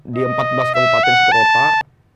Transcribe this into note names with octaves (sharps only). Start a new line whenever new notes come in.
D#5
E5
F#5
A5